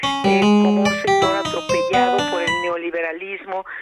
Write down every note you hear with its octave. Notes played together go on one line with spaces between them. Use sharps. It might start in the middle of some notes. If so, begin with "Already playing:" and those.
C#4
G3
G#3
D5
G4
E4
D#4
C5
B3
D4
B5